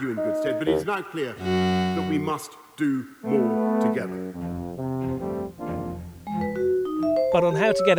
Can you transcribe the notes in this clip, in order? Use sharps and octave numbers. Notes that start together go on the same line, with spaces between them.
D#4
D#2
F#2 F#4
A3 B3
F#2
F2
C3
G2 G3 A3 C4
D#3 G#3 A#3 C4 D4 F4
G#3
B4
F#4
D#4
E5
C5
A5
G4
C#5
E6